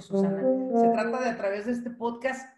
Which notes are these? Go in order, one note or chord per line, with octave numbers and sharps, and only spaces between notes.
G3
C4
A#3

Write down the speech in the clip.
Susana. Se trata de a través de este podcast